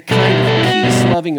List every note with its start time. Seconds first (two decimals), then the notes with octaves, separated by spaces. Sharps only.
0.11 B2 G3 A4
0.29 G4
0.47 A4
0.57 E4
0.65 F#4
0.83 B2 G3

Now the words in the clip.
kind of peace loving